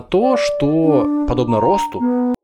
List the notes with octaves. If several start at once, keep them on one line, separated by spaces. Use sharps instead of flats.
D5
D4
A#5
B3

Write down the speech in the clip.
то, что подобно росту,